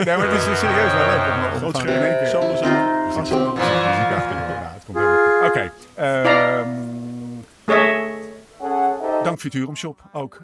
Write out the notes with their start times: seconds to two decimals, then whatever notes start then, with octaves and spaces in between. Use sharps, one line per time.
0.16 F#2 F#4 B4 D#5
0.64 C3 D#3 C#5 D#5 G5
1.88 C3 G3
2.41 E4
2.63 C4 D#4 F4 C5
3.31 C4 G4
3.56 A#2 E3 F3
4.95 F4 G#4
6.24 E4 D5 F5 A#5
7.68 A3 G#4 C#5 D#5 E5
8.61 C#4 G#4 A4 F#5
9.01 D#4 G4 A4 C5 D#5 E5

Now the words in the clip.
Nee, maar het is serieus wel leuk om, om Groot in één keer... Sonos aan, gas op je er lol. zit muziek achter, joh. Nou, het komt helemaal goed. Oké. ehm, dank Futurum Shop ook.